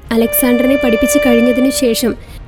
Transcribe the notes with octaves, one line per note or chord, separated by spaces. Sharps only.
D5